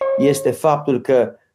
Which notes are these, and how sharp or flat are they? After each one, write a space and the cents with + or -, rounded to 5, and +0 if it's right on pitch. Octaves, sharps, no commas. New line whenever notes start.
C#5 -40